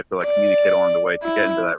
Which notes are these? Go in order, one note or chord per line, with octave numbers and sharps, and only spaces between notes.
D5
E4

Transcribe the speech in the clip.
have to like communicate along the way to get into that